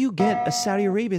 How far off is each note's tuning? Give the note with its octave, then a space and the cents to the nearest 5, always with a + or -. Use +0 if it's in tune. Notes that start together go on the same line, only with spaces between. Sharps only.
B3 -40 E5 +0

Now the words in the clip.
you get a Saudi Arabia